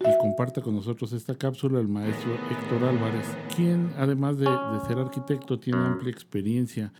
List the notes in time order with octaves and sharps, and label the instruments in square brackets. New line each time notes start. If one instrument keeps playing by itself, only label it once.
[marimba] F#4 E5
[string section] A2 C3 D#3 E3 B3 G#4
[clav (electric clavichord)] C#4
F#2